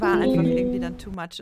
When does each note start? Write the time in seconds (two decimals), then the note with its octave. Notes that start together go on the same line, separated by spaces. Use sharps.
0.03 F4
0.13 G#3
0.24 C4
0.34 E3
0.45 B3